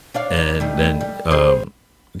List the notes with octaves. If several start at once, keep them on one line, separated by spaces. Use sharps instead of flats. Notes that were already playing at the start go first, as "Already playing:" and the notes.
D4 C#5 F5
D#3
D#3 G3 A3
G3
D#3 G#4 C5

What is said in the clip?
and then um,